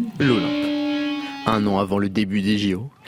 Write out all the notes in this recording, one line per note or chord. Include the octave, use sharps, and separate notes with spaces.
C#4 D4 C6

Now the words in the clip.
l'Olympe. Un an avant le début des JO,